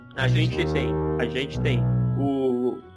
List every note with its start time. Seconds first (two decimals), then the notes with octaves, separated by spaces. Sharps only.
0.16 B1
0.53 D#2
1.54 B1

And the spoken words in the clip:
A gente tem, a gente tem o,